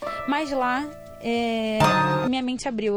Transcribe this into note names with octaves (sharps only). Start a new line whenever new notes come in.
D5 E5
D3 F#3 D#4 A#4 C5 A5 D#6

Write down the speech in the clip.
Mas lá é, a minha mente abriu.